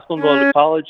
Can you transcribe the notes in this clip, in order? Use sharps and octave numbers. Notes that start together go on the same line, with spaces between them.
C#4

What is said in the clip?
school and go to college